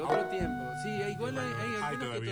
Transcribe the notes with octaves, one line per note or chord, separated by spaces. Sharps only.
A#3 F#4 E5 F#5
D3 B3
G#4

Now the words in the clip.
otro Au- tiempo. Sí, hay, igual hay, hay Hay algunos que todavía,